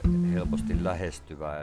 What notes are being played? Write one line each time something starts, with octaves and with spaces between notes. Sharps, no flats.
F3
A3
A3
F3